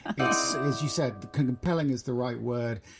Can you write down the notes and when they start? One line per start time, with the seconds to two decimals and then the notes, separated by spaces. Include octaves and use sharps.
0.19 C4 D#4 E4 G#4 D5 F#5